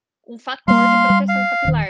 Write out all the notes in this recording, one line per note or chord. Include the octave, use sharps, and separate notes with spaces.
G3 A#3 F5 C6
G3
F5
D#1 D#3